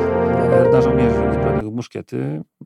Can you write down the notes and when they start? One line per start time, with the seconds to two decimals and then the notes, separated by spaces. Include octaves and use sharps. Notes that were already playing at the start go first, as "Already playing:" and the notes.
Already playing: F2 C3 F3 A#3 G4 A4
0.15 A#4
0.39 A#4
0.52 C5
0.62 D2 C3 G3 A#3 A#4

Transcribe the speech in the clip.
No e, tak. na żołnierzy uzbrojonych w muszkiety